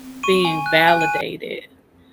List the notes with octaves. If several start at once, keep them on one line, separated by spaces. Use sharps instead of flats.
C#6 D#7
G#5
F#6
G#5
D#7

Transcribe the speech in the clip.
being validated